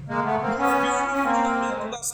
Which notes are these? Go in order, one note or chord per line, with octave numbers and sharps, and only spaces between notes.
G#3 A#3
A3 B3
A#3 C4
B3 C#4
C#4
A#3 C4
G#3
A3